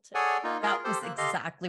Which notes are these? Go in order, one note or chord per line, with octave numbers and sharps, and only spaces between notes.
G#4 A4 C#5 D5 F#5 G#5
A#3 D#4 F4
F4 G#4 A#4
G4 A4 C5
A#3 F#6
G4 A4 D#5 F5 C6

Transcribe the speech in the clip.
today. That was exactly